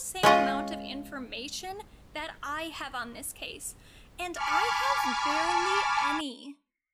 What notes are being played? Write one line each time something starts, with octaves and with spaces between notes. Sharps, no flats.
G#3 C#4 F4 D#5
G#5 A5 B5 C#6 D6 F6